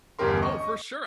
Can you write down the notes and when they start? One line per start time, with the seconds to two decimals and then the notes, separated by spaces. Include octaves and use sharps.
0.19 G1 E2 C#4 G4 A#4 C6
0.42 D#5 C#6